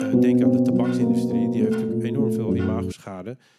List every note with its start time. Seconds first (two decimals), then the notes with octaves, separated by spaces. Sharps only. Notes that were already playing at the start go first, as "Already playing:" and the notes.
Already playing: C4
0.13 B2
0.42 C4
0.72 F#3
1.01 A#3
1.30 A#3
1.59 A3
1.88 A#2
2.18 A3
2.48 F#2